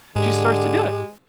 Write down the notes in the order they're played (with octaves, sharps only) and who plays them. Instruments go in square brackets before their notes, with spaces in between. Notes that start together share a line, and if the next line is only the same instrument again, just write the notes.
[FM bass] G#2 [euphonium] D3 [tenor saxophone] G#3 [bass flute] G4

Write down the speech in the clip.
She starts to do it.